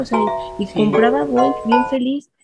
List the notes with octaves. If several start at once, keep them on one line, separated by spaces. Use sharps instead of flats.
F#4 B4 G#5 A#5
E5
F#4 G#4 A4 D5 G5
B4 D#5 F#5 C6
C5 A5 B5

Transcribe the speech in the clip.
o sea, y, y Sí. compraba Boeing bien feliz.